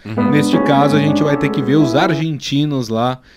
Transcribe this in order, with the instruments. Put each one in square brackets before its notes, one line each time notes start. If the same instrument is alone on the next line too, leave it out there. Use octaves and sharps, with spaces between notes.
[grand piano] G#2 [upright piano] B3
[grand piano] D4
[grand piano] G#3 [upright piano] C#4
[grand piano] G#3
G#2
D4
A4
G#3
G#3
E4
E4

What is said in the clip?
Uhum. Neste caso, a gente vai ter que ver os argentinos lá